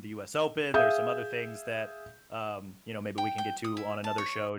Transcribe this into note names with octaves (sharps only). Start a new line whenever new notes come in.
G#4 E5 F5 D#6 G6
G5
G5
D#6
E4
A5
C#5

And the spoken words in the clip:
the US Open. There were some other things that um, you know, maybe we can get to on another show,